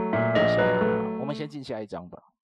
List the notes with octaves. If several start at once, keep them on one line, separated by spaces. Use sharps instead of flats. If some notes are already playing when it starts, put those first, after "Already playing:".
Already playing: F#3 A3
A#2 E5
A#1 D#5
F#3 B4
A3